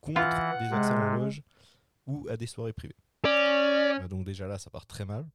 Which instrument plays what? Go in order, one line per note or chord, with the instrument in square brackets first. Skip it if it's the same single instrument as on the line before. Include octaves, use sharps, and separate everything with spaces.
[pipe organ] E3 [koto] F4 [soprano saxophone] F#5
[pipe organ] C3 [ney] G#3
[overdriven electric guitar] C#4 [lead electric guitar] D5